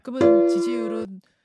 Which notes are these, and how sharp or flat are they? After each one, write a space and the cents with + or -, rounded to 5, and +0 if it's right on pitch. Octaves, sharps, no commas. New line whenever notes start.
F4 -40 B4 +0 D5 -35